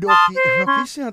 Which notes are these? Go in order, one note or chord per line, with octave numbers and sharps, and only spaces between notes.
A5 C6 D#6 F6
C5
C#4 C6